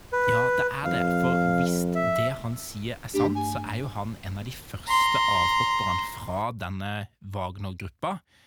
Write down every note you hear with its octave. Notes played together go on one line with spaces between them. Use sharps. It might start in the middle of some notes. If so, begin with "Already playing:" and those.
B4
F2 F5
E5
G2 A3 D4 G4
G#5
A#5 C6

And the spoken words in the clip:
Ja, det er det, for hvis det han sier er sant, så er jo han en av de første avhopperne fra denne Wagner-gruppa.